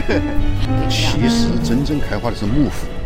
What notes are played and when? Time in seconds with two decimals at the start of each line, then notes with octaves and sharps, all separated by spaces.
0.11 F2 D4
0.38 G2
0.65 A2 C4
0.76 A#2
0.87 A2
1.15 D3
1.20 C3 A#3
1.47 F3
1.61 D#3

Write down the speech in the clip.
对。其实真正开发的是幕府，